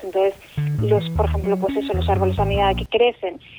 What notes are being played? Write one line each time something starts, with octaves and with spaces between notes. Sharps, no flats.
D3
A2
E3
D#2
F#3
C#4
E2
F#2
G#1
A#1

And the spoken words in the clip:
Entonces, los, por ejemplo, pues eso, los árboles a medida que crecen,